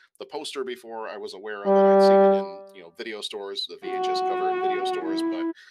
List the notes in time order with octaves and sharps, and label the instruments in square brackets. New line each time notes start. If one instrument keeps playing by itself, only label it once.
[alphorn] G3
[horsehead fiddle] F#4
E4